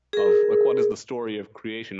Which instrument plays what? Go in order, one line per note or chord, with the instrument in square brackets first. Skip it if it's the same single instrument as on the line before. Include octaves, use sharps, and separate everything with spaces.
[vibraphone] G#4 A#4